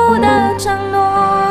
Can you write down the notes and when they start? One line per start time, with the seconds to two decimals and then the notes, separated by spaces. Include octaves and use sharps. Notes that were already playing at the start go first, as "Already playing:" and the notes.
Already playing: A#5
0.08 A3
0.19 A#3
0.28 C4
0.37 A#3